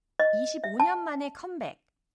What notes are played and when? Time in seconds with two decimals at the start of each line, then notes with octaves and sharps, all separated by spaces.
0.20 D#5
0.64 E5
0.80 A5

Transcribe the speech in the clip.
25년 만에 컴백.